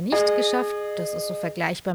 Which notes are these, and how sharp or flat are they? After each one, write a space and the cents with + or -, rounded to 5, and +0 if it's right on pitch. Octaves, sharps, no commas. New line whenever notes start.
G#4 +0 D#5 -35